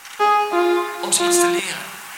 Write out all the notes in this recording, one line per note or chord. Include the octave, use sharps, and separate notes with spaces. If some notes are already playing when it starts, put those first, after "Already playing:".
G#4
F4
F4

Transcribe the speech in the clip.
Om ze iets te leren.